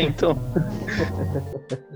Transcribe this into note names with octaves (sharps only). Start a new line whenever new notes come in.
B3
B2
B2
G#3
G#3
F#2
F#2
C#3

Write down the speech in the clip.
então